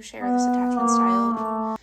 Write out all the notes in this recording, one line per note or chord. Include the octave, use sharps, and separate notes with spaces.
B3
A#3
A3